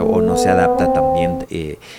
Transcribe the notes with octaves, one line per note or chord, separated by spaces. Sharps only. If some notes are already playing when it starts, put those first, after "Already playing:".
Already playing: A3
B3
C4